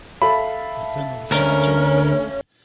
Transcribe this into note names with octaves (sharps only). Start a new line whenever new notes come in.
A4 E5 F5 B5
D2 C#4 A#4